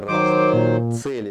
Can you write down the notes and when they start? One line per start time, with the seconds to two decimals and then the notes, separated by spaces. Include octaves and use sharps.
0.08 D#3 F#3 C5 D6
0.53 A#2